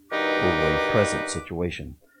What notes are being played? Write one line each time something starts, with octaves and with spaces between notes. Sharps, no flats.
G2 B2 D#3 D#4 B4 D6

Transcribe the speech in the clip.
over a present situation.